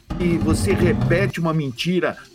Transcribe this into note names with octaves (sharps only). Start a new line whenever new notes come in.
D#3
F#3
G#2
G#2
F#2
F#2
G#2
A#2
C3